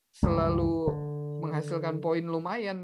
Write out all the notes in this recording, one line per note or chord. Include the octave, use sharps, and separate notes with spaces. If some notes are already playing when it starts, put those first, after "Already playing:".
C#2 G2 D#3 F3
D3